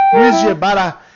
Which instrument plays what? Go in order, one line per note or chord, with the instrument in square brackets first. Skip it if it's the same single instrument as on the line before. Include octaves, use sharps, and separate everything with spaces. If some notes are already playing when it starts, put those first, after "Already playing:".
Already playing: [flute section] G5
A#4
E4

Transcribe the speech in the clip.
Luiz Gebara,